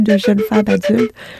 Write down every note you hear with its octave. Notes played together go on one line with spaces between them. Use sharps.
D5
B4
A4
A4
B4
D5
A4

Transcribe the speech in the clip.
de jeune femme adulte.